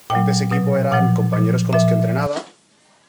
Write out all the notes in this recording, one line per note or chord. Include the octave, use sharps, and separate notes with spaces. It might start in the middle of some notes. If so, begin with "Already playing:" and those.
A#2 G5
F#3
B2 F#3
A#2 F3 F#5
A#2 F3
A#2 F3 E5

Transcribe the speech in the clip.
Antes equipo eran compañeros con los que entrenaba